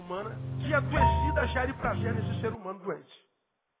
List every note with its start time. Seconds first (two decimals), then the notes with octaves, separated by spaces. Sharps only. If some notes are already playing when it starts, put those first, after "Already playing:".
0.16 F2 G#2 C3
0.97 D#2 E5 A#5
1.84 G2 B2 D3 F3 B3